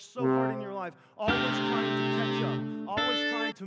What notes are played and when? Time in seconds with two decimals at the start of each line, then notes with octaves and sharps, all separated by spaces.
0.20 C3
1.28 C3 A3 D4 G4 F6
2.97 D4 A4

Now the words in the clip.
so hard in your life, always trying to catch up, always trying to